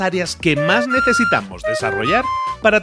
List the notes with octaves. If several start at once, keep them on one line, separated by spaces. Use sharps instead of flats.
D5
F6
D#5
G4
D#6
C6